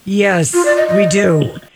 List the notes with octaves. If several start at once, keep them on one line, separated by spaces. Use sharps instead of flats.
F4
D5
D#5
D#5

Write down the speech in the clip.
Yes, we do.